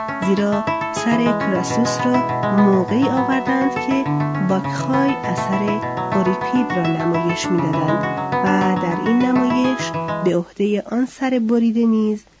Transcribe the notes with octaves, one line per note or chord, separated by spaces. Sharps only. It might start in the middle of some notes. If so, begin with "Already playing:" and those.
Already playing: A3
C#4
E4
D5
A3
E4
A4
G#4
E3
G#3
C#4
B2
B2
G#3
B3
E4
B2
G#3
B3
A2
A2
F#3
B3
E5
B3
F#4
A4
E4
D3
A3
C#4
C#3
C#3
E3
B3
A4
B2
A3
E4
E4
B2
F#3
A3
B3
B3
D4
F#4
E5
A3
E4
A4
D4
C#3
E3
G#3
F#4
F#3
B3
D4
F#3
F#3
B3
F#4
B4
A3
E4
G#4
E3
E3
G#3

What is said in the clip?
زیرا سر کراسوس را موقعی آوردند که باکخای اثر اوریپید را نمایش می‌دادند و در این نمایش به عهده آن سر بریده نیز